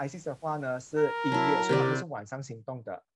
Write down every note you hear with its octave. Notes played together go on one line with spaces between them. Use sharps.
A#4
F#3 E4 A5
C3 E4 G4 D5